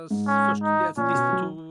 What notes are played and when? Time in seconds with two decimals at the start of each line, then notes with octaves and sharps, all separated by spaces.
0.11 G#2
0.27 C#4
0.63 D#4
0.97 A#2 C#4
1.15 B2
1.33 F#3